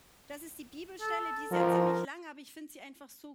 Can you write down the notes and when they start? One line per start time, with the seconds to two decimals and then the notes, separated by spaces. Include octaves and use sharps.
1.01 A4
1.51 F3 A#4